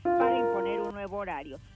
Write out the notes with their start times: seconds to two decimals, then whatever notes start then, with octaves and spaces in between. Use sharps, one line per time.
0.05 F4
0.21 A#4